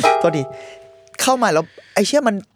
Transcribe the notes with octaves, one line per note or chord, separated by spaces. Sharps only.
G4 G#4 A#4 E5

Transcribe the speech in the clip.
โทษดีเข้ามาแล้วไอ้เชี่ยมัน